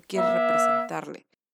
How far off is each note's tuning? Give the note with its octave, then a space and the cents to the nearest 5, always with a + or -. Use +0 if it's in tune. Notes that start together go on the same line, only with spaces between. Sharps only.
A#3 +40 E5 +0